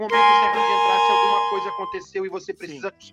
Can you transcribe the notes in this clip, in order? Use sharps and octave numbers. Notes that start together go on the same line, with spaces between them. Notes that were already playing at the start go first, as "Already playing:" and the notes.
A#4 G#5 C6
A#4 G#5 C6